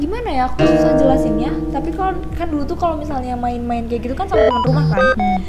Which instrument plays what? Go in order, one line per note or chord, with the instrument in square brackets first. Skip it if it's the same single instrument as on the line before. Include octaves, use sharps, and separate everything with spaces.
[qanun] D#3 E3 A#3
[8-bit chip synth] A4 D#5 E5
B5
D#3
C5 D#6 G6
F#5